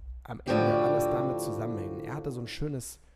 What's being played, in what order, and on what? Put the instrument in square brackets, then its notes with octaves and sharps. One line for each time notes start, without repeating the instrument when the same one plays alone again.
[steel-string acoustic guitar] A2 D3 F3 F#4 G4